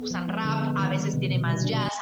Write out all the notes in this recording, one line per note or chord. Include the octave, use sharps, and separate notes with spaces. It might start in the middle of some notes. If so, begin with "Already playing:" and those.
Already playing: B3
F3
G#3
D3
B3
D#3
G3
C3
B2
G3
D4